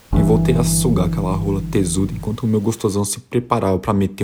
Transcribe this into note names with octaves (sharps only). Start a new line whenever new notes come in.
G1 G2 A#2 E3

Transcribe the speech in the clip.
E voltei a sugar aquela rola tesuda enquanto o meu gostosão se preparava para meter